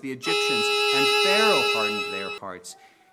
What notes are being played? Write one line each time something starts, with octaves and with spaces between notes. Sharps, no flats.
G#4 E6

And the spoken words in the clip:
the Egyptians and Pharaoh hardened their hearts